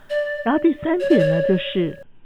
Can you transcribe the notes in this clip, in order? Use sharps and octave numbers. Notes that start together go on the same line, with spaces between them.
D5
C#5
D5
C#5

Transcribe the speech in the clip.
然后第三点呢，就是